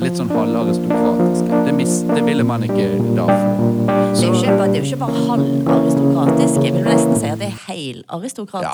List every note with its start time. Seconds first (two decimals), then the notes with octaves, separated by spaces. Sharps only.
0.02 F3
0.30 A#3 D4
0.61 F3
0.90 A#3 D4
1.20 F3
1.49 A#3 D4
1.80 F3
2.09 A#3 D4
2.39 A#2
2.69 G3 D4 G4
2.99 A#2
3.28 G3 D4 G4
3.59 A#2
3.88 G3 D4 G4
4.19 A#2
4.47 G3 D4 G4
4.77 C#3
5.08 E3 A#3 C#4
5.37 C#3
5.67 E3 A#3 C#4
5.96 C#3
6.26 E3 A#3 C#4
6.56 C#3
6.86 E3 A#3 C#4
7.16 A2